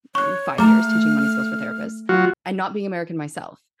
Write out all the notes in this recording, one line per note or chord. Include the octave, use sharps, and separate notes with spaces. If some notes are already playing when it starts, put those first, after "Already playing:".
C#5 C#6 F#6
A3 A#5 D6 F6
F#3 F4 F#4